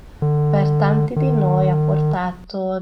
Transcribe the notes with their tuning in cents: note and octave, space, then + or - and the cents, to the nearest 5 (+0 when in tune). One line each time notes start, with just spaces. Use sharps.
D3 +20
D#3 -45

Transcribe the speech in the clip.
per tanti di noi ha portato